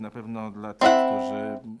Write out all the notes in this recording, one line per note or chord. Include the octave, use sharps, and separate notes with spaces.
C4 E4 E5 F#5